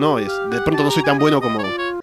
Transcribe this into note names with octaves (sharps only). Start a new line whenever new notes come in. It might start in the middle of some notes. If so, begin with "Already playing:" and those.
Already playing: G4
F5
F#5
A5
A#5
G#5
D#5
D#5
C#5
F4 D5
C#5